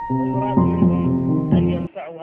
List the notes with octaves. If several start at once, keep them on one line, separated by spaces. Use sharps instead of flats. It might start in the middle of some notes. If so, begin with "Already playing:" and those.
Already playing: A#5
C3
C3
F2 C6
F2
C3
D#3
F2